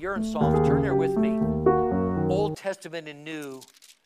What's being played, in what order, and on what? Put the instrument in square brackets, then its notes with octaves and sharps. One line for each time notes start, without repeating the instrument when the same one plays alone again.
[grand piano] A3
D#2
[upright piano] G#4
[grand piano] C#3
[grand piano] F#3 [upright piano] G4
[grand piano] A3
D#2
[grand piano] A#3 [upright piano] F#4
[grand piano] F#2
D#3